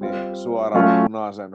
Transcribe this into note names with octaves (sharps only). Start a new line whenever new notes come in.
G3 C4 F4
F#3 A3 C#4 F4